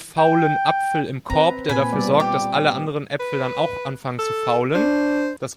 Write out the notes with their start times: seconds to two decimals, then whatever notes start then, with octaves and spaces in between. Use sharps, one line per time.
0.18 G5
1.30 C4 B4 A#5
1.69 A#2 C4 B4 G#5 B5
1.93 G3 B3 D5
2.20 G4
3.20 B4
4.19 A4
4.75 D4 C5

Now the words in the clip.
faulen Apfel im Korb, der dafür sorgt, dass alle anderen Äpfel dann auch anfangen zu faulen. Das